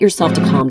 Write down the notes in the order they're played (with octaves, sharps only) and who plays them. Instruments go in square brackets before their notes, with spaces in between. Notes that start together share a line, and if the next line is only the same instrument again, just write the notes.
[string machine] A2 F3 G#3 C4 F#4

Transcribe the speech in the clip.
yourself to calm